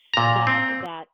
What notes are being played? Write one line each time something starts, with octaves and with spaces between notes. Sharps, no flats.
A#2 A#5
C4